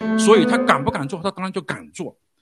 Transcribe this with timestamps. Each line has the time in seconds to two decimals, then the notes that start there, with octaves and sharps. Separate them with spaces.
0.01 A3
0.34 B3
0.51 C4